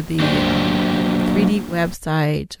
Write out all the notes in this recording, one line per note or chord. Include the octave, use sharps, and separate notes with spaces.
F#3 A#3 D4 G4 C5 D5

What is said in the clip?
the um, 3D website